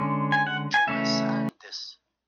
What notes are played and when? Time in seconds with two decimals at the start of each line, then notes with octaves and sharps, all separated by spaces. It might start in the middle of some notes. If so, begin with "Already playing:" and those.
Already playing: D3 G#3 C#4
0.32 G#5
0.47 F#5
0.74 G#5
0.87 C#3 E3 A3 C#4 E5